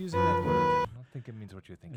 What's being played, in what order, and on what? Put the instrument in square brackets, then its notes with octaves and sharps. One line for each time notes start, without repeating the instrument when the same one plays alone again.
[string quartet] F#2 F3 B4
D#2 D#3 F#3 B4